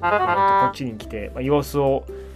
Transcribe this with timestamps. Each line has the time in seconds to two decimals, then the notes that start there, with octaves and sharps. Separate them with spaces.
0.03 F3
0.11 G#3
0.19 F#4
0.27 F3
0.35 G3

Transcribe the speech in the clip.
えーと、こっちに来て、まあ、様子を